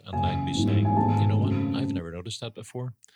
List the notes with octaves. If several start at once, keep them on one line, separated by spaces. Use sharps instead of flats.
F#1 E2 C#3 G#5
G#2 E3 G3 B3 D#4
G#5
G#2 D#3 G#3 B3 A5
F#2 C#3 F#3 A3 C4